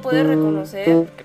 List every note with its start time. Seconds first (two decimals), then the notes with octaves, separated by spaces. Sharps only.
0.12 D#3
0.86 E3